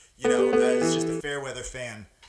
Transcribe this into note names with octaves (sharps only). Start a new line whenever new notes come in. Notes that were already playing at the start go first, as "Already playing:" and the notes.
B3 A4
G4
B3 A4
E3